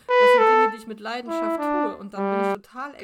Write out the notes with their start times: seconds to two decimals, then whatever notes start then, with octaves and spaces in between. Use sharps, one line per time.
0.10 B4
0.39 A4
1.28 E4
1.59 D4
2.18 G3